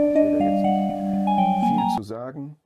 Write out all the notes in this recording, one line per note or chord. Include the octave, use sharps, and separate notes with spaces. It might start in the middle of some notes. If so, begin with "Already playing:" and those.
Already playing: D4 D5
D4 D#5
G3 F5
G3 F#5
G3
G3
G#5
F#3 G5
A#3 G#5
A#5